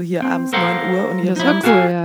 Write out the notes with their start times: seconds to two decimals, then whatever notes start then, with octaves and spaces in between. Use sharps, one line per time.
0.22 C4
0.53 A4 A#4 C5 F5 F#5
1.36 D#4 E4
1.63 F#4 A4 F5 F#5 G#5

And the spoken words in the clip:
hier abends 9 Uhr und hier Das war cool, ja.